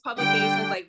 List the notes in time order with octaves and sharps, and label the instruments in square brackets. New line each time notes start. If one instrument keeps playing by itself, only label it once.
[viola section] D3 G3 D4 G5